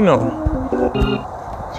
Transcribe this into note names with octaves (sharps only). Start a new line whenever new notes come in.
A#2 C4 E4
D#4
C4
B3 D4 F#4 G4 B4 C5
C3 G#3 G4 D#6 F6